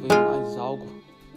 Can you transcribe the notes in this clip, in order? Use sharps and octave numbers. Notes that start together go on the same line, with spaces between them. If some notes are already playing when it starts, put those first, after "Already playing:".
G#3 F4